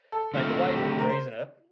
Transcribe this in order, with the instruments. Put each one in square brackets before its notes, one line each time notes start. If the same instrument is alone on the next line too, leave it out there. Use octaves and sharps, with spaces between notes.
[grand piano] A4
[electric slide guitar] D3 A3 C4 [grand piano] F4
[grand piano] G4
G4
A#4
C5